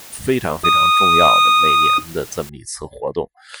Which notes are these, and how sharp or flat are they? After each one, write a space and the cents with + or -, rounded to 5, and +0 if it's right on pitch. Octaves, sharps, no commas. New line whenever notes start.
D#6 -10